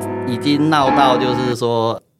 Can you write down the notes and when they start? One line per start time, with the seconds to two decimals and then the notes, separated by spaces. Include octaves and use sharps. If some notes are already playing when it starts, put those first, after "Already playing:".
Already playing: G#2 F#3 B3 E4 A5
0.81 A5
0.86 D2 D3 A3 G#5